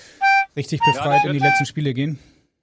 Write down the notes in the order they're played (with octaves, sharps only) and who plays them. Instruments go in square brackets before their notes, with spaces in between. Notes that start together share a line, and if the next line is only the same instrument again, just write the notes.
[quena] G5
A#5
G#5
G5